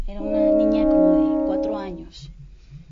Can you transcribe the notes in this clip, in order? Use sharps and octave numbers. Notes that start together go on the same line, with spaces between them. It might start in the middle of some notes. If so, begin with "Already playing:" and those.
C#4 D#4